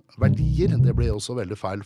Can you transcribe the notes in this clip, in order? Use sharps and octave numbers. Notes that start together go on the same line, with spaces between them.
G#2 C#3 G3
B1 D#3
A#2 E3 A#3 C#4
C3 F3 F#3
B1 F2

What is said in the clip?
verdier, det blir også veldig feil.